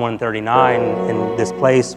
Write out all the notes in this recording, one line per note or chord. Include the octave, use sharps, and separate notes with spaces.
F#2 B2 F#3 A3 F4 F#4